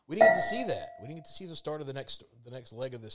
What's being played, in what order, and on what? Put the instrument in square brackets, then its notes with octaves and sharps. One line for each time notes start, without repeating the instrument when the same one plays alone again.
[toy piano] E5 F5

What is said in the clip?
we didn't get to see that. We didn't get to see the start of the next the next leg of this